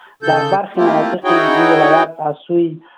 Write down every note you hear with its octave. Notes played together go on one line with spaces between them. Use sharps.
C#3 A4 G6
A3 A#3 C4 E4 F4 G4
D#4 E4 F#4 G#4 C#5 G5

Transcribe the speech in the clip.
در برخی مناطق این ولایت از سوی